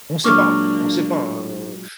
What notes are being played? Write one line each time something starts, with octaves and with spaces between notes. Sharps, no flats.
A#2 F#3 G#3 A#3 D4 C#6 D6 F6